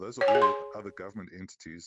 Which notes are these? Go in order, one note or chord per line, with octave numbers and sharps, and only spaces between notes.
C#5
G#5
G#4
C6